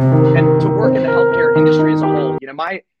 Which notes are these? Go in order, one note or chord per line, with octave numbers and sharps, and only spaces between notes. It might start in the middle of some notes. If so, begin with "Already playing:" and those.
Already playing: C3
D#3
D#3
D#3
C4
A#4
A#4
D#3
D#4
G4